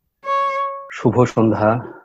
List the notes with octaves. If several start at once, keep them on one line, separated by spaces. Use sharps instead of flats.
C#5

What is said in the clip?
শুভ সন্ধ্যা,